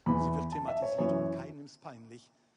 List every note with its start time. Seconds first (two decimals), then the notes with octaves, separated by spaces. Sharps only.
0.06 E2 E3 B5
0.52 A5
0.68 E5
0.82 C#5
0.98 F#2 E3 C#5